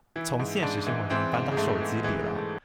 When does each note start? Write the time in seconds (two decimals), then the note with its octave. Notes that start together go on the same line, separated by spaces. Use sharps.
0.16 E3 E4
0.40 G#2
0.63 G#2 D4
0.87 E3
1.10 E3 C4
1.34 G#2
1.52 G#3
1.57 G#2 A3
1.81 E3
2.04 E3 G#3
2.28 G#2
2.35 A3